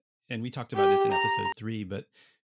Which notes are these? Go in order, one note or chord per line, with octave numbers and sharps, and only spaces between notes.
G4
A#5